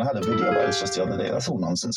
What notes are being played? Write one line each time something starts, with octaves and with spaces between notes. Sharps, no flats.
A4
E4
F5
G#4
G4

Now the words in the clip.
I had a video about this just the other day. That's all nonsense.